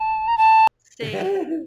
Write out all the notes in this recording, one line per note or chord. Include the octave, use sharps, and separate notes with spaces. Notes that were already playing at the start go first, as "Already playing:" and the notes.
Already playing: A5
A#5
A5